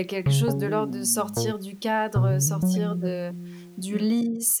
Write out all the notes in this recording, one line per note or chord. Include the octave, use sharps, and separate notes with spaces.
C#3
C#3
D#3
C#3
B2
A#2
G#2
A#2
B2
C#3
D#3
F#3
F3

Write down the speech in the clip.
a quelque chose de l'ordre de sortir du cadre, sortir de, du mmh. lisse.